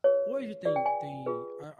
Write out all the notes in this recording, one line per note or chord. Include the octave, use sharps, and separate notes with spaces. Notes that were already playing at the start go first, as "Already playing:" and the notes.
F4 G#4 B4 C#5
F4 G#4 B4 D5
G5
G#5
F4 G#4 B4